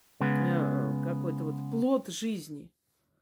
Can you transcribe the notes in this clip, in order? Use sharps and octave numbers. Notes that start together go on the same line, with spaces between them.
C#3 G#3 B3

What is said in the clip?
какой-то вот плод жизни.